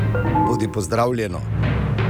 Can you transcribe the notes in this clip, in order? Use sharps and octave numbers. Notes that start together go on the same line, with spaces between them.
B4
E4
D#4
F#4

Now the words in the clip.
bodi pozdravljeno.